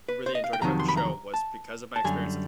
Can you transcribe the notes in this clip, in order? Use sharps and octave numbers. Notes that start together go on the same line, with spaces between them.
B4
C5
D#5
F5
G5
F2 C3 D#3 F#3 A#5
C6
B5
A#5
A5
A5
F#2 D3 G3 G#5